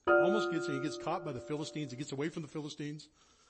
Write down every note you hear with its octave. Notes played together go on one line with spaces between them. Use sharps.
F4 D5 F#5 D#6 F6